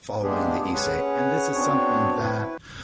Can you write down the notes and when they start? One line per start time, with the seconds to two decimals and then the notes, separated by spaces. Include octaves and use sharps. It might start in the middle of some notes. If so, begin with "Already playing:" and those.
0.22 G#3 A#3 B3 D4 G4 G#4
0.74 C#4 G#4 B4 C#5 F#5
1.52 B3 C4 D4 F#4 C#5
2.21 E4 B4